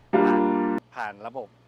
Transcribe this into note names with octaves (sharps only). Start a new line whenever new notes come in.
G3 A#3 D4 F4